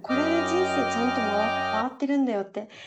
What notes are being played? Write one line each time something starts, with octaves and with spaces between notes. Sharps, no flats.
F#2 D#5 G5 D6 F6